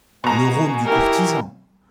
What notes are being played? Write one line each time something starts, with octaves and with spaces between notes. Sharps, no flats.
B2 G#5 A#5
E4 G4 A#4